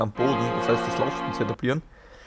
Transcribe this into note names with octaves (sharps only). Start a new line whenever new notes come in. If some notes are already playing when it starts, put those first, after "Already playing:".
F3 A#3 C#4 G#4
F#4